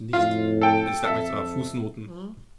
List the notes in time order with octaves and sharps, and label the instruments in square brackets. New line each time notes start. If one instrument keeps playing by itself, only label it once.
[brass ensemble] F2 A2 [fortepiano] F4
[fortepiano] A4 G5
[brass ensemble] F2 [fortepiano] A4 E5